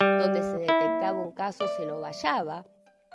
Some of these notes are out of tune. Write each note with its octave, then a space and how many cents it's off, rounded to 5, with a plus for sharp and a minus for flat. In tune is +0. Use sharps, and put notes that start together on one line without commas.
G3 +0
E4 -15
D5 +5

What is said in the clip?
donde se detectaba un caso se lo vallaba